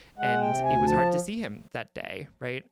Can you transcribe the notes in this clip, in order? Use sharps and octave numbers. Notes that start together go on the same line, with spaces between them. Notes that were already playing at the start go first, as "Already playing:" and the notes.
G#3 F#5
C3 G5
D2 G#5
F3 A5